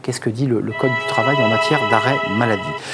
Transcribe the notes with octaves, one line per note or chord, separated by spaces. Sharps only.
G#4 E5 B5